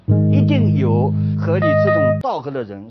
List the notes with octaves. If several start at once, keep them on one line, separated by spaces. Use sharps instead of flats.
G#2 D#3 G#3
D#5
D#5